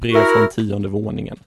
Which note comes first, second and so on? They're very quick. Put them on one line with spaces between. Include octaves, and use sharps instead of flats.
F#4 A#4 E4